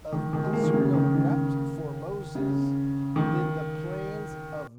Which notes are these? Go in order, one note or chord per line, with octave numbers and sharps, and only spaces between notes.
D#3
D#3
G#3
A#3
D#3
C#3
D#3
D#3
C#3
D#3